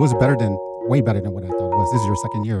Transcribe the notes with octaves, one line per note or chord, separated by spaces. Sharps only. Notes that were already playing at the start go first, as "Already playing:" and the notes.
Already playing: F#4 C#5 F#5 A#5
F#4 A#4 C#5 G#5
F4 A#4 C#5
F4 A#4 C#5 G#5
A#5
B5